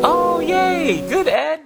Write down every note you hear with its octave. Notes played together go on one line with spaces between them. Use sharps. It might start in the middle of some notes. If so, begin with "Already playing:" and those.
Already playing: D#3 G#3 B3 F#4 B4
F#3 C#4 F#4 C#5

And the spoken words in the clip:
Oh, yay! Good, Ed.